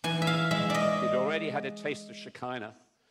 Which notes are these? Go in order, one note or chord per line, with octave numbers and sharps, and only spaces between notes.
E3 G#5
E5
F5
G#3 E5
D5 D#5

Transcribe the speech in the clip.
He'd already had a taste of Shekinah,